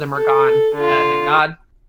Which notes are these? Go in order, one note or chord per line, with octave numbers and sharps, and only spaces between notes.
A4
D3 F4